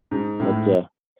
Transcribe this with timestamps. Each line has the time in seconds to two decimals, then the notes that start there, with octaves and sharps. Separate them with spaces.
0.11 G#2
0.40 A2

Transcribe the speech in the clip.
but uh,